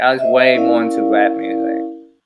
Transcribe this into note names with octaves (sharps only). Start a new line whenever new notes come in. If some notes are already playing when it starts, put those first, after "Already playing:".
C5 D#5 E5
C#4 E4 A#4 D5 F5